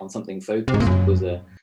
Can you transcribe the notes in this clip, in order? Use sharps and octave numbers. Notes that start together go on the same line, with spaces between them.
C3
G#2
A#2
F#2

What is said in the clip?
on something focused was a